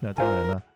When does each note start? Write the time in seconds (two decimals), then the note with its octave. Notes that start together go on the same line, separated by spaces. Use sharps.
0.18 F4 A#4 C5 F5 G#5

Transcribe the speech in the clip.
那当然了。